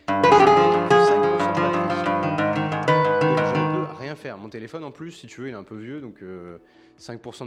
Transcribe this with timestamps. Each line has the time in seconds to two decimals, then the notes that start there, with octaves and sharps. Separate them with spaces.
0.08 G2
0.23 F3 B4
0.32 G#4
0.40 G2 G4
0.47 G#4
0.57 F3
0.74 G2
0.90 F3 G#4
1.07 G2
1.23 F3
1.39 G2
1.57 F3
1.73 G2
1.90 F3
2.06 G2
2.23 D#3
2.38 G#2
2.56 D#3
2.72 G#2
2.88 D#3 B4
3.04 G#2
3.21 D#3
3.37 G#2
3.55 D#3